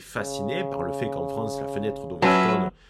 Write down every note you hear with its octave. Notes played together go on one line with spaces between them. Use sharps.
C#3
F#3 C#4 F4 B4 E5 A5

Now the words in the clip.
fascinés par le fait qu'en France la fenêtre d'Overton